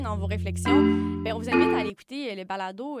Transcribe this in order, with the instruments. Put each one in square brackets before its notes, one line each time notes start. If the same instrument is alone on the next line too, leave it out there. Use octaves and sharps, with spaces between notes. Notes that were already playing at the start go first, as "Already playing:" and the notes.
Already playing: [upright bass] F2
[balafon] A3 D4 G4
C4 F4 A4